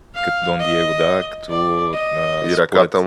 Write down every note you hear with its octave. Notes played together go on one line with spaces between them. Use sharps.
F5
D#5
D5
D#5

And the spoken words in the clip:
като Дон Диего, да, като... А, и ръката според...